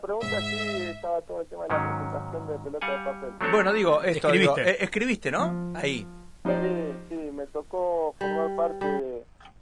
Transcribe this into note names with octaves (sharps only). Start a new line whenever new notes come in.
G#2 E5
G#2 D#3 F#3 C#4
G3 F5 F#5 G#5
F#3 A3 C4 D4 A4 C#5
F3
F3 D#4 G4 C5 D5
G3
G3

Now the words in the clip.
pregunta, sí estaba todo el tema de la presentación de pelota de papel. Bueno, digo, esto, escribiste, eh, escribiste ¿no? Ahí. Sí, sí, me tocó formar parte de,